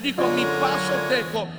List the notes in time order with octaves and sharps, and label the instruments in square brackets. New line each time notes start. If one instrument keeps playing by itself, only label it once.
[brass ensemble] D3 [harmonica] G#3 A#3 [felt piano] F4 D5 [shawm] C#5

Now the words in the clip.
dijo, mi paso dejo,